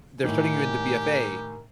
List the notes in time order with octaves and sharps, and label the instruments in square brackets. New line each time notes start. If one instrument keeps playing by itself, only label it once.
[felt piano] A2 D#3 [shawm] G4 [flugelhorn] A#4 [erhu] G#5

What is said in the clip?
they're starting you into BFA,